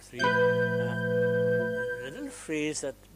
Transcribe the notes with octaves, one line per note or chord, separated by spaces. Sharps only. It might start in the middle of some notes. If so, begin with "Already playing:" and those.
A#2 F3 A3 B4 G6